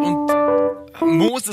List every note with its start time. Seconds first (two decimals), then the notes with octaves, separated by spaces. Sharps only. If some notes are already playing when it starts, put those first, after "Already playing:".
Already playing: D4
0.29 D5
0.48 B4
1.02 E4